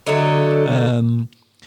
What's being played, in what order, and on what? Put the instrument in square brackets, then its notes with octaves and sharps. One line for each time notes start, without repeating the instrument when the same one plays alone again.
[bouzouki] D3 F#3 A3 C#5 D#5